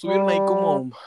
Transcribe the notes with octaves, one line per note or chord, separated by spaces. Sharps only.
G3